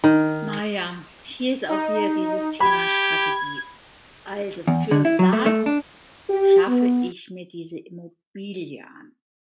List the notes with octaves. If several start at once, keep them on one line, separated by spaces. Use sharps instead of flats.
D#3
D#4
G4 B5 G#6
E2
D3
E4
F#3
A3
A3
D4
G4
B3